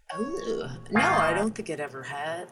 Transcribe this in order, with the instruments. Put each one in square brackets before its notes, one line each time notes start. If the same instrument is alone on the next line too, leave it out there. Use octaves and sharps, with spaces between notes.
[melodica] C#5
[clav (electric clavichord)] G#2 D#3 A#3 F4 [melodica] F5
[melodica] D#5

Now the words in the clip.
No, I don't think it ever had.